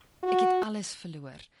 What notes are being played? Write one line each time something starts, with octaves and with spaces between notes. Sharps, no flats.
F#4